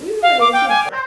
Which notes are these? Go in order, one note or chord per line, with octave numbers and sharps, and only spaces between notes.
F5
D6
G5
G#5